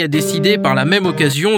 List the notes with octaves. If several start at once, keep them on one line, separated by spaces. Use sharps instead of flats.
G3
D#3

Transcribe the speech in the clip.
a décidé par la même occasion